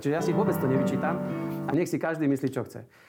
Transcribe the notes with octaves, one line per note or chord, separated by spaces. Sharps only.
D3 E3 G3 D4 G4 B4
G2
G2
G2
G2 D3 F#3 B3
D3 G3 C4 E4 B4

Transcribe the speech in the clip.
Čiže ja si vôbec to nevyčítam a nech si každý myslí, čo chce.